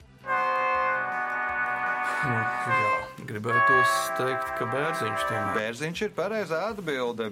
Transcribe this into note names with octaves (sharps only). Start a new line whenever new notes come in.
G#3 B3 D4 F#4 C5
C5
C4 E4 G4 C#5
D5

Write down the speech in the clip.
Nu, jā, gribētos teikt, ka bērziņš tomēr. Bērziņš ir pareizā atbilde.